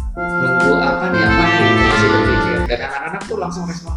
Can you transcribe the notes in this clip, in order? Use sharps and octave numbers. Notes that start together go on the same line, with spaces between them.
F3 F5
F3
C4
C4
A2 C5
A4
F4
G4
A2 G4
A4
A2 G4
F4
A3 D4
D4
F3